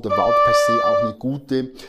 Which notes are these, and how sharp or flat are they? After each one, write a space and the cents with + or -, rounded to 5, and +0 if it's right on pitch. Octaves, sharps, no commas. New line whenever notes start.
D5 -5